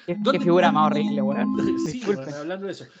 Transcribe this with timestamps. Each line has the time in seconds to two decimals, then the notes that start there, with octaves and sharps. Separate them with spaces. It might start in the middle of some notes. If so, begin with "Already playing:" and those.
0.14 G#3
0.37 C4
0.61 G#3
0.84 G#3
1.08 G#3
1.32 C4
1.54 E4